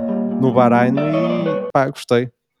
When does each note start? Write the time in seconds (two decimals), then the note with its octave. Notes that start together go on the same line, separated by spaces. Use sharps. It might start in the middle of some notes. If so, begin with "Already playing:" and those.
Already playing: A#2 C#5 D#5
0.09 G3
0.31 A#2
0.53 A#2
0.74 G3
0.97 G3 D5 E5
1.13 C#5 D#5
1.18 A#2
1.24 D#5
1.30 C5 D5
1.40 G3
1.46 B4 C#5